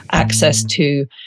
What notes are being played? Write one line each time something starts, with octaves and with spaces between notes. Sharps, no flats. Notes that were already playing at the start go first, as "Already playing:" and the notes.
A2